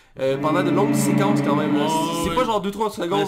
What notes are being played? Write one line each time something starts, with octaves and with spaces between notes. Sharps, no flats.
C#3 G3 A3 D4